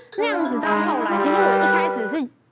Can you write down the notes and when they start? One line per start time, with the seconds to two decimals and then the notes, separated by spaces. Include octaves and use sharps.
0.19 D4
0.31 F4
0.42 E4
0.53 D4
0.64 G#3 E4
0.76 D#4
0.87 D#4
0.98 E4
1.09 G3 F4
1.24 A4
1.39 B4
1.47 A#4
1.54 B4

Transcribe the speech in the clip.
那样子到后来，其实我一开始是